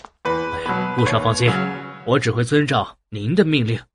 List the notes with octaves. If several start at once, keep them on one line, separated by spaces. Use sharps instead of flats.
E2 B4
B2 F#3 B4
B4
D#2 C#5
C#3 F#3 C#4